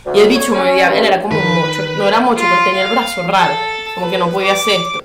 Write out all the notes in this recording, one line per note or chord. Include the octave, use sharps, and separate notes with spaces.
D2
C#5
C#4
G2
D#3 B4
F4
F5
A4
B4
D6